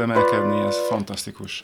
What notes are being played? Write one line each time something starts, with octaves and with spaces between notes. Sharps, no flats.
F4 B4 C#5 D5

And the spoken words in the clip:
emelkedni, ez fantasztikus.